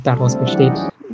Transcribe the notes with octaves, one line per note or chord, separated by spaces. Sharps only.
G3 F4 A4
D3 A3 C4 A4
E3 F#3 C#4 G4 F#5
G#3 D#4 D#5
C#4 G4 G#4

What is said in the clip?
daraus besteht,